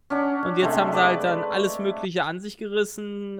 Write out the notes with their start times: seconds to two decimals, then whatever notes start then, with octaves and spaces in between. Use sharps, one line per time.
0.10 C#4 D4 F#5
0.61 C3 G#3 A3
0.93 B4 D5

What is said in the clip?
Und jetzt haben sie halt dann alles Mögliche an sich gerissen.